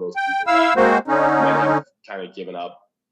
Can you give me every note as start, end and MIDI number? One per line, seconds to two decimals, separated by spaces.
0.16 0.42 79
0.47 0.74 64
0.47 0.74 77
0.47 0.74 88
0.76 0.98 56
0.76 0.98 58
0.76 0.98 60
0.76 0.98 66
0.76 0.98 72
1.08 1.78 50
1.08 1.78 61
1.08 1.78 63